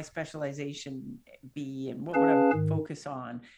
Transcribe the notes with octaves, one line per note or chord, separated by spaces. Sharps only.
C#4 G#4 B4 F5 A5
G#2 D#3